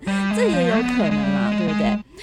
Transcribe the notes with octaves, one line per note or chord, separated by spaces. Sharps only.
G3
G#3
F3
B3
G#3
G#3
G3
G#3
G#3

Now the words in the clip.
嗯、这也有可能啊，对不对？